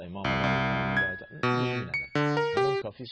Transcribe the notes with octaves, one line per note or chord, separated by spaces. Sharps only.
C2
C2
G#6
B2
C#7
D3
A#4
G4